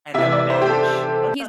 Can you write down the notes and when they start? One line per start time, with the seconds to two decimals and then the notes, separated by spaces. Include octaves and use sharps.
0.14 C3 E3 E5
0.32 D5
0.50 C5
0.62 G4
0.68 A4